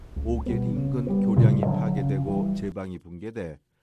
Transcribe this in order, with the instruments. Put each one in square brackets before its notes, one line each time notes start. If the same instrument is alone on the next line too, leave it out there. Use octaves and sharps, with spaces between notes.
[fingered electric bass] C#2
B2 G3 B3
C#3
G3 B3
[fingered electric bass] G2 [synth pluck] A#2 C#3
[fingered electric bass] D3 F#3
C#3
E3 G3